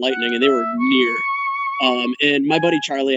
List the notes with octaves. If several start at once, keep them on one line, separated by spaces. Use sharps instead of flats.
F#5
E5
C#6
G#5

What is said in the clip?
lightning, and they were near. Um, and my buddy Charlie